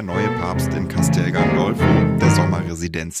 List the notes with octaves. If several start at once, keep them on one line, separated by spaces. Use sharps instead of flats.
B2 F#3 A#3 A4
E2 C3 E3 G#3
F2 C#3 E3 A3
D2 C3 D#3 G3 A#3 G#4
E2 C3 D#3 G#3 A4
G2 D#3 F#3 A#4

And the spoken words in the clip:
neue Papst in Castel Gandolfo, der Sommerresidenz